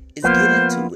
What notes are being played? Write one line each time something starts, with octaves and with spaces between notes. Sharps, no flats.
F3 A#3 B3 C5